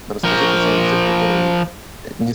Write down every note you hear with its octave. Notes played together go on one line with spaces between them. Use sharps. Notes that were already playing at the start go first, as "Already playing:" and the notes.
F3 A#4